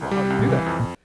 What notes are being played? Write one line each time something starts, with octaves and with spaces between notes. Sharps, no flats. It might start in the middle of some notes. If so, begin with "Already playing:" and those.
Already playing: C2
G3
C2
A#2
C3 E3
F2
A#2